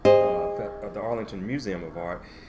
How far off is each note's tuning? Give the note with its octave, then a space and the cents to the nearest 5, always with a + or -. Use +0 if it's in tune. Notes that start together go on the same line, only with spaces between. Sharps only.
G#4 -40 C5 +0 D#5 +0